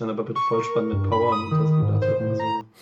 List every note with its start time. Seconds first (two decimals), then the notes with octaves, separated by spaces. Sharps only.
0.36 C#6
0.53 A#4
0.93 G2
1.12 B5
1.32 D#6
1.51 D#3
1.82 G#2
2.02 C5
2.20 A2
2.40 A#5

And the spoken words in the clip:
dann aber bitte Vollspann mit Power und unter die Latte. Also